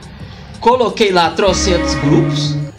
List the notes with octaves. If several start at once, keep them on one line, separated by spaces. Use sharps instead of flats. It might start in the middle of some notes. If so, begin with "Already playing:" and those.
C#2 C#4 D#4 C#5
D3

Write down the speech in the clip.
Coloquei lá trocentos grupos.